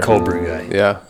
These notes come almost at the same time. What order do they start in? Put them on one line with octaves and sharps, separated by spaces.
A3 E2 F3